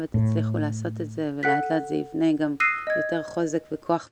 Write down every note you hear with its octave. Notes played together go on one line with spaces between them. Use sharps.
A2
A4 F#5 F#6 B6
D#6 E6 F#6 A#6 C7 D#7
D#5 G#6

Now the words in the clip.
ותצליחו לעשות את זה, ולאט לאט זה יבנה גם יותר חוזק וכוח